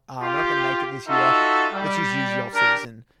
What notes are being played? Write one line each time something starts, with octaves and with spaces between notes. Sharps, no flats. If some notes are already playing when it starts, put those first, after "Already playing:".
F4 G4
D#4 F4 F#4 A4 E5
G3
D4 G4 A#4